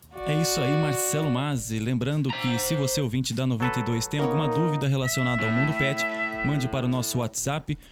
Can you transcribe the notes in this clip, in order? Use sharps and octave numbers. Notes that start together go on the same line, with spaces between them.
F#4 D5
C5 A#5
F#3 A4 B4
A#3 B3 D#4 A#4 C#5
E5
A2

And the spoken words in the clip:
É isso aí, Marcelo Mazzi. Lembrando que se você ouvinte da 92 tem alguma dúvida relacionada ao mundo pet, mande para o nosso WhatsApp.